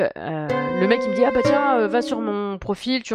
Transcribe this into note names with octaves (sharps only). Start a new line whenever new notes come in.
B3 C5
C#4 D#4 D5